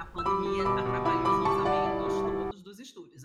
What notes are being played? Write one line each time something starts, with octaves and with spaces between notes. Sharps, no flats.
E6
G3 B5 D6
G3
E6
B2 B5 D6
B2
E4 B5 D6
G3 B5 D6
G3 A5 C#6
G3 D5 F#5
E4 D5
G3
E4